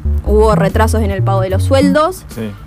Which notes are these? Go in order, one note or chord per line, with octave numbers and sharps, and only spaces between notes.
D2
C2
E3
E2
A#2
F#2
F#3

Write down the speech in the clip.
hubo retrasos en el pago de los sueldos, Sí.